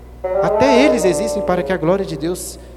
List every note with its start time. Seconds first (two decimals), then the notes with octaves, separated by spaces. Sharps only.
0.24 F#3
0.35 G3
0.45 G#3
0.55 A3
0.65 A3
0.75 G#3
0.86 D#3
1.01 D3
1.47 C#3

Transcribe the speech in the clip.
até eles existem para que a glória de Deus